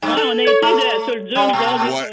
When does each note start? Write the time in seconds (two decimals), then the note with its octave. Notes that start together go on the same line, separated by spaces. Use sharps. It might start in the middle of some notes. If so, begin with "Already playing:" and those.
0.02 G2
0.17 A4
0.47 C#5
0.62 A3
1.35 G3
1.53 B2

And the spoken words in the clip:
Ouais, on a été de, sur le dur, nous autres.